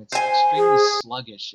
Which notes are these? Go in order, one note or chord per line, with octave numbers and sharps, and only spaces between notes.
C5 G#5
G#4